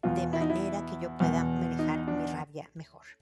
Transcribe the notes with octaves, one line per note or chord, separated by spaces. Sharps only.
E2 B2 F4
E4
D#4
E4
E2 B2
D#4
D4